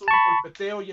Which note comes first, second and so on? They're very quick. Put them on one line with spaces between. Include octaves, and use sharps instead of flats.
A5 C#6 B5